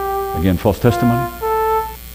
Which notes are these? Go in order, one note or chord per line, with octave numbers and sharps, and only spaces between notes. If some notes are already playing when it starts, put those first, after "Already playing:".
Already playing: G4
F4
A4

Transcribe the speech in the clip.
Again, false testimony.